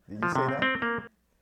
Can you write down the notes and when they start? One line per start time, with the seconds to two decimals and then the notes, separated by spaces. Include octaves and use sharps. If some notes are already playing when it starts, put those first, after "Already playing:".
0.23 F3
0.35 C3
0.49 C4
0.62 C4
0.82 A#3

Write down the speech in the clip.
Did you say that?